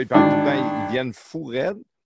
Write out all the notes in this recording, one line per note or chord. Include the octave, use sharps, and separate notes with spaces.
G#1 D4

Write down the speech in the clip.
Ils parlent tout le temps, ils, viennent fou raides.